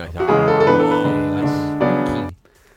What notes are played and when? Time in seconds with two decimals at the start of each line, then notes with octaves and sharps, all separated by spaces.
0.20 F#4
0.28 C#3 E3 G#3 G#4
0.48 A4
0.60 A4
0.67 E3 B3 D4 B4
0.80 A4
0.91 B4
1.04 D3 G#3 D4
1.42 D3 G#3 D4
1.80 C#3 F#3 B3 D4 D5